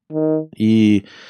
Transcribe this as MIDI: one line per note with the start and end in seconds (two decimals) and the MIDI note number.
0.13 0.39 51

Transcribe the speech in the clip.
и